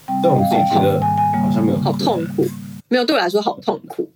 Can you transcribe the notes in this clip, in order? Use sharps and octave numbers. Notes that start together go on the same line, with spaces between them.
C3 G3 C4 G5
G5
D#5
F5
G5
G#2 D#3 G3 A#3 G5
G#5
G#5
C#3 G3 A#3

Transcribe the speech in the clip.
虽然我自己觉得好像没有很好痛苦，没有对我来说好痛苦。